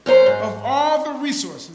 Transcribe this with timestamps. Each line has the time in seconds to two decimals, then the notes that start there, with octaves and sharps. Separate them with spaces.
0.06 F#2 C#4 C5 A#5
0.26 G#2